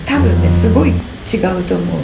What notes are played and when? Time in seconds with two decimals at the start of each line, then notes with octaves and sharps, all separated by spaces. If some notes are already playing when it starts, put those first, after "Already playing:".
0.13 F2